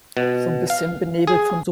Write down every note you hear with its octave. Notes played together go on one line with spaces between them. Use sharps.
B2
F5
G#4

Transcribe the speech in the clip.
so ein bisschen benebelt von so